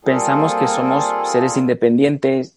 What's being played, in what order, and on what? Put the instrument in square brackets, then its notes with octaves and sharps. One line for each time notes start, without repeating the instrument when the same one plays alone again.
[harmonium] G3 A#3 C4 F4 G#4 A4